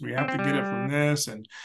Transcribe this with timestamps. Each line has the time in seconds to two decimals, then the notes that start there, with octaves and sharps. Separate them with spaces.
0.18 C4
0.28 C4
0.39 G3